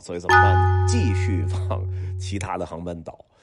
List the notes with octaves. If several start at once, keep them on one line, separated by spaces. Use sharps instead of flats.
F#2 G#5 D#6 F#6